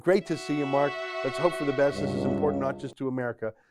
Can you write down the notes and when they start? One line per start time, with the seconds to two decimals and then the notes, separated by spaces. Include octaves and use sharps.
0.26 F#4 E5
1.92 C#2 G2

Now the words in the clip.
Great to see you, Marc. Let's hope for the best. This is important not just to America,